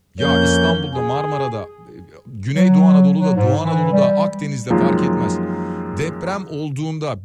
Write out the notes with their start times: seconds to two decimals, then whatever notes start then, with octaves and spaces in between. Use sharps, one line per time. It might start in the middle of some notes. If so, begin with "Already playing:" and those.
0.20 F2 A#3 C#4 G6
0.94 G#4
2.56 F#3
3.20 F#3
3.35 G#2
3.63 E3
3.93 G3
4.70 F#2 D#3 F3 G#3 A#3 F4